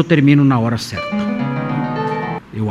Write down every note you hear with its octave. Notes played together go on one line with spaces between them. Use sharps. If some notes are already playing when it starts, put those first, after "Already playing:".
D5
G#3
B3
C#3
D#3
B2
D#4
A4
A#4
E2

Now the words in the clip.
eu termino na hora certa. Eu